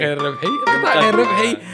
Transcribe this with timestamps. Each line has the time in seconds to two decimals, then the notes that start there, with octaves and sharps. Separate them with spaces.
0.19 D6
0.45 D6
0.67 A#4
0.87 C5
1.01 C#6
1.13 F4
1.24 C5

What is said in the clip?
غير الربحي، القطاع غير مقدمة الربحي